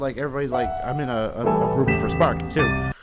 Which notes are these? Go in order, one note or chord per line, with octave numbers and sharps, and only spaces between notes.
E5 F#5
A2 E3 G3 A4 G#5
A1 E2 G4 B6 E7
C2 D6 A6 D#7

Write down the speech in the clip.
Like everybody's like, I'm in a, a, a group for Spark too,